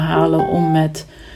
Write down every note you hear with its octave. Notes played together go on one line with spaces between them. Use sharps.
G4
G5